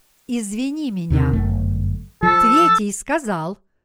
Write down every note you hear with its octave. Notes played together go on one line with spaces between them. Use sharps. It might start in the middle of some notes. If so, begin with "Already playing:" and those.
D#2 C3 D#3
G1 F#2 A3
F3 A4